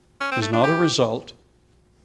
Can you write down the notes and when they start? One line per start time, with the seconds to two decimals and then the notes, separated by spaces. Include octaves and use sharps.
0.21 C#4
0.31 C4
0.42 A3
0.53 D4
0.63 G4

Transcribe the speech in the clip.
is not a result